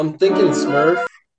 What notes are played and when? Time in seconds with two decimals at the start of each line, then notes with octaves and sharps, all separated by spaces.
0.24 F#3 A3 D4 D#4
0.67 B4 F5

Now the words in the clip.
I'm thinking Smurf.